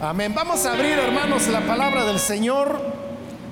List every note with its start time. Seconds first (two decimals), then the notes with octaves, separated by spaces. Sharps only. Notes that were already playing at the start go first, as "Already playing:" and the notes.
0.53 F#4 D5 G5
0.74 D#4 B4
1.23 F#3 A3 D4
1.83 C#5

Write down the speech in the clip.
Amén. Vamos a abrir, hermanos, la palabra del Señor